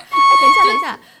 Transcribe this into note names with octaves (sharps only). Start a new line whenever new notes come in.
C#6